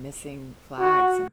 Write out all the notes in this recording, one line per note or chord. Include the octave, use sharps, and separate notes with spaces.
F#4